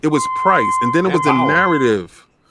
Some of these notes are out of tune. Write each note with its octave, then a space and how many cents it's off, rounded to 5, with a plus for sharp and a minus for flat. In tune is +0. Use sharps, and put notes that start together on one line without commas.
C6 -20
C6 -25